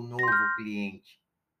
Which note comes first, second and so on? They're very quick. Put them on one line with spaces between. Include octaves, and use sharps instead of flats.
A#6 C6 G6 F6